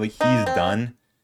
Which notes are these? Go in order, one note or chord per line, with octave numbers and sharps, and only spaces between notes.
D#4
C4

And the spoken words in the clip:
like he's done